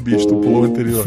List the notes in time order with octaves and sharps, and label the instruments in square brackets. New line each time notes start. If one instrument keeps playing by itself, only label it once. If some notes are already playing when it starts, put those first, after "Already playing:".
[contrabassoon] G#2
G#2
A#2